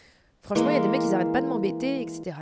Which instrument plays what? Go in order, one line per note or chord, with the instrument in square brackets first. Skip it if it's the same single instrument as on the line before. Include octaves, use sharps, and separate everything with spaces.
[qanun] E3 G#3 A#3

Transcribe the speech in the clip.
Franchement, il y a des mecs, ils arrêtent pas de m'embêter, etc.